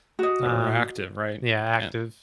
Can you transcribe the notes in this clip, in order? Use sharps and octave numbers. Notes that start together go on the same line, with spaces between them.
F#4 D#5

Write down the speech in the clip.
They were Um, active, right? Yeah, active.